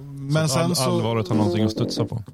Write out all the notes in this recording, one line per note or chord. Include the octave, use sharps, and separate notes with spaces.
D#2
F3
A2
F1
A#1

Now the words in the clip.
men Så sen så allvaret har någonting att studsa på.